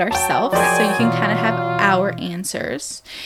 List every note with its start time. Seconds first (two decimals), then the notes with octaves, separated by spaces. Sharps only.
0.11 F#3 G5 A5
0.52 F3 G#4 A#4 D5 D#5 G5 G#5 C6
0.99 B2 E3 F4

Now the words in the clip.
ourselves, Yes. so you can kind of have our answers.